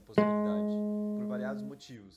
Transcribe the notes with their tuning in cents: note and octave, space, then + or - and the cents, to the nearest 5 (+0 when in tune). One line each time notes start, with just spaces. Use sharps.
G#3 +15